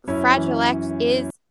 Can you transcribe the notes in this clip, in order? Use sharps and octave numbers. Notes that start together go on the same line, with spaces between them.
F#2 C#4 E4
E3